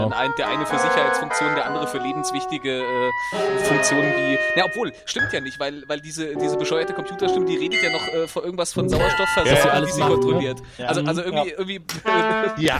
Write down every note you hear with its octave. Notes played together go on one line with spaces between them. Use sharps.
A#4
G#3 D#4 G#4 D#5 E5 D#6
A#3 C4 B4 F#5 G#5
A4 B4 D#5 F5 G5 B5
G#3 B3 F#6
F#4
B5
F#3 G#3 G4
C3 G#3 A3 D#5
F4
G#6
D4 F#4 A4
G4
C#4 E4 F#4
E5 F#5 B6 C7 F#7
C3 F#3
A5 B5 F6
C#5 B5 D#6 G#6
B2 G4 B5
A3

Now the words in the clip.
sind. Dann ein, der eine für Sicherheitsfunktionen, der andere für lebenswichtige äh, Funktionen wie. Na, obwohl, stimmt ja nicht, weil, weil diese, diese bescheuerte Computerstimme, die redet ja noch äh, vor irgendwas von Sauerstoffversorgung, Ja, die alles sie macht, kontrolliert. Ja. Also, also irgendwie, Ja. irgendwie Ja.